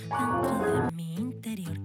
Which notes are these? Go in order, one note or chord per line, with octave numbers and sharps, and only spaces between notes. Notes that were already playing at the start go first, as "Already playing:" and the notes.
G#5 A#5 C#6 D6 F#6
F1 F4
C4
C2 G#4 D#6 G#6
F2 B2 D3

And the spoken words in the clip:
dentro de mi interior.